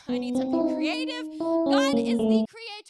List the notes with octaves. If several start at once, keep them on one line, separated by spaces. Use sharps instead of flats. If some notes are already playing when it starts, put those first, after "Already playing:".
B3
C4
E4
D#4
E4
C#4
A#3
A3